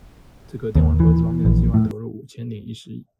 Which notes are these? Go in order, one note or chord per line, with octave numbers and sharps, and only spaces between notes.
D#2
E3
A#1
A2